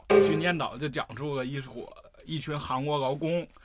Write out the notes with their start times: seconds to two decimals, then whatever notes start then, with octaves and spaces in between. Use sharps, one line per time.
0.10 G#2 G3 C5